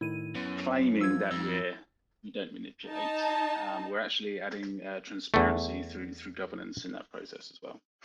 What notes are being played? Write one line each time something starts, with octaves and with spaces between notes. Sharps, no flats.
A2 D#3 E4 D#7
F#2 B3
F3 F4 E6 G#6
F2 E6
D#4 A5
E2 A3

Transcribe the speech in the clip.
claiming that we're we don't manipulate. Um, we're actually adding uh, transparency through through governance in that process as well.